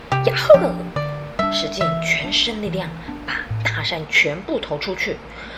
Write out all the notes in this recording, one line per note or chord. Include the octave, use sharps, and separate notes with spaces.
C3 G4
F3 B3 D4 G4
D3 D5
G3 D4 E5
E3 E5
B3 D4
E3
B3 D4
A2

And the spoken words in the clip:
“呀呵”，使尽全身力量把大山全部投出去，